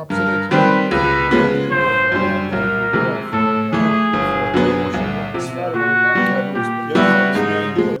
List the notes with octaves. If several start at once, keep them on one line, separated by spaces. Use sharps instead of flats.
G2 A#4
D#3 G3 C4 B4
C#2 B4
C#3 F3 G#3 B3
G1 C5
F#2 D3 G3
C2 A#4
C3 E3 G#3
A2 A4
E3 A3 G#4
G1
F#2 D3 F#3 B3
C2
C3 F3
A#2 F#4
G3 B3
A#2 G4
G3 B3 E4 F#4
G#2 D#4
F3 G#3